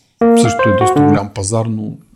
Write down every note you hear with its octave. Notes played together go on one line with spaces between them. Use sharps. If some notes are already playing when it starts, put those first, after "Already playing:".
A#3
F5
C5
F#4
D3